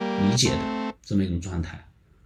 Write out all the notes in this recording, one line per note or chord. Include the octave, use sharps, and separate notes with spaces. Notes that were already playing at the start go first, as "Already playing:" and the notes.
Already playing: G3 A#3
A3 C4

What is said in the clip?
理解的这么一种状态。